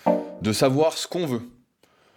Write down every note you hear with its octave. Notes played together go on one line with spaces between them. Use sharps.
F#3 A#3 C4 D4 D#4